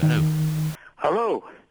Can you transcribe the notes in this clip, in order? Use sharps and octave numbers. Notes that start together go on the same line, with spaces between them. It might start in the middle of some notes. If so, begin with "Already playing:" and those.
D#3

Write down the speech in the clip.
Hallo. Hallo.